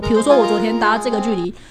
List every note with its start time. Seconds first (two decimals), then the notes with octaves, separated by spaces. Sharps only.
0.02 G#3 A#4 A#5
0.16 C5 C6
0.29 F4 G#4 G#5
0.43 A#4 A#5
0.57 G#3
0.84 G#4
1.12 C4